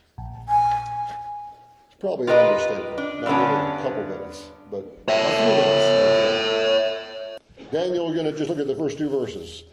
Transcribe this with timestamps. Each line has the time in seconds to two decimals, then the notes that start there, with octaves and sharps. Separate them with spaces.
0.18 A#1
0.49 G#5
2.27 F4 G4 A#4 B4 D5 D#5
2.98 D4
3.26 G2 D3 B3 C#4 D4
5.08 C#5 E5